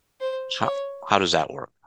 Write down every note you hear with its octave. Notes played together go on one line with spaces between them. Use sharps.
C5
C#5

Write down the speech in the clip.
How, how does that work?